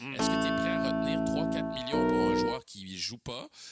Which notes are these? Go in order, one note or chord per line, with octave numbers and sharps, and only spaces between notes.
A1 A3
B1 A#4